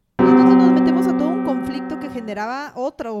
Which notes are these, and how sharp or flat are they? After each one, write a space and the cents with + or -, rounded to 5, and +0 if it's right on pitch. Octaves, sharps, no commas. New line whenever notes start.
F#3 +5 C4 -40 G4 +0